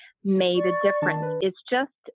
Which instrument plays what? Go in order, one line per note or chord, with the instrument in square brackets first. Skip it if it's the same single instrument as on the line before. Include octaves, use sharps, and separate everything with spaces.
[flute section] D5 C#6
[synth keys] D#3 D4 A5
B4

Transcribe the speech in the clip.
made a difference it's just